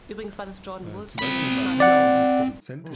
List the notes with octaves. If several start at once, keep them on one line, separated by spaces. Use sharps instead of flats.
C4 B5
D5 F#5